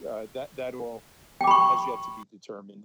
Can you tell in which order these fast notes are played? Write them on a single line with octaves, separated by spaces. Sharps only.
G5 D6 B5 C#6